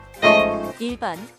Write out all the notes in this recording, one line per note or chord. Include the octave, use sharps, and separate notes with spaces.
G#2 F3 A3 C#4 D#5